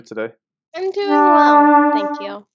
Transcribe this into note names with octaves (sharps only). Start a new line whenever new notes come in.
D4